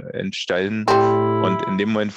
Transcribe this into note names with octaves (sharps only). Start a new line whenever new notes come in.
A2 G3 C4 E4 G4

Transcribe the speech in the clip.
entstellen und in dem Moment,